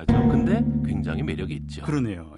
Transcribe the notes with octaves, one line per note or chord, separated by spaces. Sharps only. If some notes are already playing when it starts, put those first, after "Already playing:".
D2 A2 A#3 B3